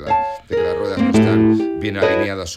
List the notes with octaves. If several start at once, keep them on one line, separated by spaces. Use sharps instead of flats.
C#5 F5 A5
G#4 A#4
A#3 C4
A2 A3 E4 F#4 G4
G4
E4 F#4 A4 B4 C#5 D#5